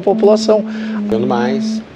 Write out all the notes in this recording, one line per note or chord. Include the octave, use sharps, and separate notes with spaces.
A3
A3
G#3
A3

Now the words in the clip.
população. Vendo mais